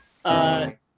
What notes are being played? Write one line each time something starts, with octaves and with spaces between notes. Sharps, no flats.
F2 C3 D#3 A#3 D#5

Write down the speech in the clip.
That's Uh, funny.